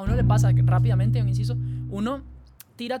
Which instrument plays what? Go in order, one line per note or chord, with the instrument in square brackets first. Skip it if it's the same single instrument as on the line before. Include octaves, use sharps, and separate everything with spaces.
[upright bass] B1 B2